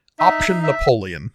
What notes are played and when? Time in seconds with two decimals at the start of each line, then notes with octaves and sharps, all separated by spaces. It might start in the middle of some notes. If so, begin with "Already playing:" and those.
0.19 D#4 E5
0.49 D#4
0.63 E5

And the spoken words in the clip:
option Napoleon.